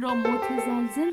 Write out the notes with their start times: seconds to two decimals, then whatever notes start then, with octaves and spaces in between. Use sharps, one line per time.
0.09 C5
0.25 A4
0.42 G4
0.58 A4